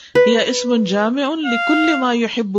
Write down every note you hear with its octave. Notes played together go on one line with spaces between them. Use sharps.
B4
F5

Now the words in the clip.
یا اسم جامع لکل ما يحب